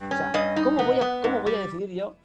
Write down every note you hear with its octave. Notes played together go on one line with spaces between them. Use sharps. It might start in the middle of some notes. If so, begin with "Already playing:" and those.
Already playing: G2
C#4
G2 D#5
D#4
B3
B3
G#2
G3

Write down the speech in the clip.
O sea, ¿cómo voy a, cómo voy a decidir yo?